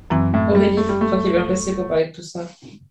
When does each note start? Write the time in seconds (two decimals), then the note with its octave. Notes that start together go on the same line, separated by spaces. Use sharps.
0.10 F#2 E3 F#3 C4 E4
0.34 A2
0.55 G3
0.77 A3
0.89 G3
1.01 A3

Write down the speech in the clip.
Aurélie, toi qui es bien placée pour parler de tout ça.